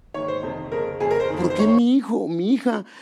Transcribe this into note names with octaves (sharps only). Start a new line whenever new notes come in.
G#2 D#3 C#5
C5
F2 C3 D#3
F2 C#3 A#4
F2 C#3 G#4
A#4
C5
F2 D#3
C5
D#3 C#5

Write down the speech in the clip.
¿Por qué mi hijo o mi hija